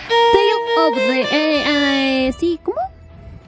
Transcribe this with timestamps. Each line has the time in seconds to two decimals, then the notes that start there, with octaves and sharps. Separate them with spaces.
0.10 A#4
0.67 A#4
0.95 C5
1.24 D5
1.52 D5